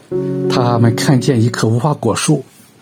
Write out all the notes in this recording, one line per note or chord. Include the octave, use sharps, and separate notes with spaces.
C#3 F#3
F#3